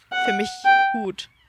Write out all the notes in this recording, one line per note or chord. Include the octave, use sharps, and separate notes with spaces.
F#5
G5